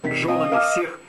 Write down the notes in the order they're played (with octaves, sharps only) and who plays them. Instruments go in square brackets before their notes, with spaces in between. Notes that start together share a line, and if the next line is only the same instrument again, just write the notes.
[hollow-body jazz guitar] E2 C3 D#4 [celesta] A#4 B6
[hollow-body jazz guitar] B1 C4 G#5 [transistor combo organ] D#5 [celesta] F5
[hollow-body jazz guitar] A#4 G#5 A5 [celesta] F5 D6 F6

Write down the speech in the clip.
женами всех